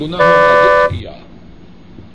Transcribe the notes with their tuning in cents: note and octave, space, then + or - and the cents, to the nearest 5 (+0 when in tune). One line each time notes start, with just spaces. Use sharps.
B4 +25 D5 +0